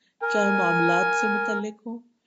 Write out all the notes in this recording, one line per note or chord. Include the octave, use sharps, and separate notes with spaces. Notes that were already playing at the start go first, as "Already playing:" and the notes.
A#4 G#5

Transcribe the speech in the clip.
چاہے معاملات سے متعلق ہو